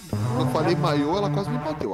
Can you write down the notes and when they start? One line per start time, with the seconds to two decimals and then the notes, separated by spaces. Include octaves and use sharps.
0.13 G#2
0.24 B2
0.34 C3
0.46 D3
0.57 D3
1.47 D3
1.63 D#3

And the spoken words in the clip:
Quando eu falei maiô, ela quase me bateu.